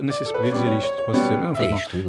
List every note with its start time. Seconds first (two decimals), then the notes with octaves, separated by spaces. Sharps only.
0.10 D5
0.26 A4
0.34 B4
0.43 C#5
0.51 B2 G3 B3 D5
0.67 C#5
0.83 C#5
0.98 C#5
1.13 B2 G3 B3 C#5
1.55 E5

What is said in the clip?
Não sei se podia dizer isto, posso dizer, mas não faz É mal. tudo.